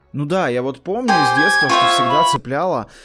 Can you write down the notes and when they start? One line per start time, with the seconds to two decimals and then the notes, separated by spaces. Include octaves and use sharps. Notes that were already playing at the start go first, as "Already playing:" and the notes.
1.08 G4 C5 G#5
1.36 G#6
1.69 F4 C5 E5 C#6
2.09 B5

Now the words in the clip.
Ну да, я вот помню из детства, что всегда цепляла